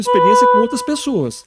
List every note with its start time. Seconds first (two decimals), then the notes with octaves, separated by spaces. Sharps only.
0.07 B4